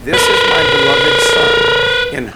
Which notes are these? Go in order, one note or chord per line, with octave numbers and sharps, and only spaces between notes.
A#4 B4